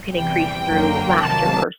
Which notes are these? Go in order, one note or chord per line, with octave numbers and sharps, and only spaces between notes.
E2 C3 E3 G3 G5
F#2 D3 F#3 A#3
C3 D#3 F#3 A#3 A5